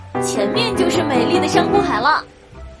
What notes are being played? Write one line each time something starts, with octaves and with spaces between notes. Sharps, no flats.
B2 G4
G#3 C4
B2
G#3 C4
A2
E3 G#3 B3
G2 F#4
E3 G#3 B3 G4
C#3 F4